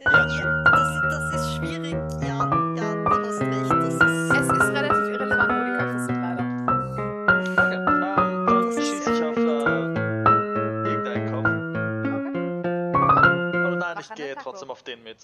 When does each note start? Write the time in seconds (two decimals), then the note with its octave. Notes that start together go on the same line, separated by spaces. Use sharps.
0.06 F#6
0.14 D#2 F6
0.43 D#2
0.66 F6
0.73 D#2 E6
1.03 D#2
1.33 D#2
1.62 E3
1.92 D#2
2.22 C#3
2.40 D#6
2.52 E3 D6
2.82 G#3
3.06 D6
3.11 G#3 D#6
3.41 C3
3.70 E3 E6
4.00 E3 F6
4.30 C3 F6
4.49 E6
4.60 G#3 F6
4.90 G#3 E6
5.20 G#3
5.31 F#6
5.40 F6
5.49 B3 E6
5.79 B2
6.09 B2
6.39 B2
6.68 C2 E6
6.98 G#3
7.28 F#3 F6
7.58 F#3 F6
7.87 D4 E6
8.17 F#3 D#6
8.48 A#3 D6
8.77 D4
9.07 A#3 E6
9.37 A#3
9.66 E3 F6
9.96 A2
10.26 G#3 E6
10.55 A2
10.85 G#3
11.15 A2
11.45 E3 F6
11.75 A2
12.05 C#4
12.35 F3
12.64 F3
12.94 C#3 C#6
13.02 D6
13.09 D#6
13.17 E6
13.23 F3 F6
13.53 F3